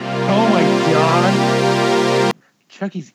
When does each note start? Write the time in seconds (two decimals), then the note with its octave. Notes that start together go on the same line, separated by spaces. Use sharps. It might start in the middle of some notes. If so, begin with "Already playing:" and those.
Already playing: C3 G3 A#3 F4
0.15 F4
0.50 G4
1.19 A#4
1.89 C5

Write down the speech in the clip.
Oh, my God. Chucky's